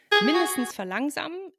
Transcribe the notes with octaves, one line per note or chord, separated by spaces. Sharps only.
G#4
F#4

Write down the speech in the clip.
mindestens verlangsamen.